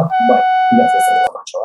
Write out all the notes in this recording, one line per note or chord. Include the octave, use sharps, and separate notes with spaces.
F#5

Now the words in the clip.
bat, bai, iraziezak etapatxo